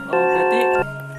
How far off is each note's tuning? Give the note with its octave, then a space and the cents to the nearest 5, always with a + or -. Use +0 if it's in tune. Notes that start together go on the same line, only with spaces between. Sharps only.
F#4 +0 C5 +0 A5 +0